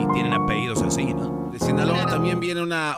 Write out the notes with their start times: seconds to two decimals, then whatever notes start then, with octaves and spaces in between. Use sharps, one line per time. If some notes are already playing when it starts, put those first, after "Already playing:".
Already playing: G2 D3 F3 A#3
0.09 C6
0.32 C#6
0.75 D2 D3 F3 A#3 C#4
1.61 E1 E2 B2 G#3 C4
2.04 D#6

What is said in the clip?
tienen apellidos así, ¿no? De Sinaloa también viene una